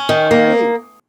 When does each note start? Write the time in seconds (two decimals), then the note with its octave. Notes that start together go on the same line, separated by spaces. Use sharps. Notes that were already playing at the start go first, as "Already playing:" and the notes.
Already playing: C#4
0.09 D#3
0.31 A#3